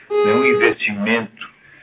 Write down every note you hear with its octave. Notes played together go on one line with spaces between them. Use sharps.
G#4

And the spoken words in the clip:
nenhum investimento